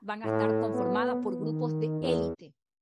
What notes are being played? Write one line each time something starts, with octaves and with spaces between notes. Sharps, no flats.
A2
B3
D#3
E2